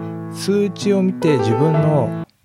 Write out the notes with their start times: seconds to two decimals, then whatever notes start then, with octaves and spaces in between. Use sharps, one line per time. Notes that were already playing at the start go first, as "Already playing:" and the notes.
Already playing: A2 E3
0.81 B2
1.22 B4
1.27 A4
1.39 G4
1.51 A4
1.62 A4
1.74 A2 E3 E5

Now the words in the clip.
数値を見て自分の、